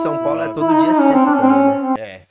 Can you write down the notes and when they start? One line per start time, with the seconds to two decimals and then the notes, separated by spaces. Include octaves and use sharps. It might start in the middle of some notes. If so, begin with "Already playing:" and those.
Already playing: E4
0.61 E4
0.71 D#4
0.81 E4
0.90 D#4
1.00 C#4
1.13 C4
1.26 D4
1.34 C#4
1.42 C4
1.49 C#4
1.78 C4